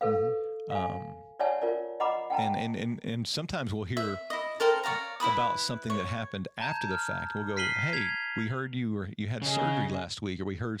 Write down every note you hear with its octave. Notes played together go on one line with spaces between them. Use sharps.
A4 B4 F5
F5 G#5
C#5 D5 E5 F#5 G#5 A5
F4 A#4 D5
D#5 F#5 A#5 B5 D6
F#5 G5 A5 A#5
E5
E4 D#5
A4 A#4 C5 G5
C#5 D5 F5 A#5
E4 B4 B5 D#6
C#5
A5 A#5 G6 G#6
F6
F6 B6 C7 D#7 F#7 G7
G#6 F7
C#3 G#4 D#5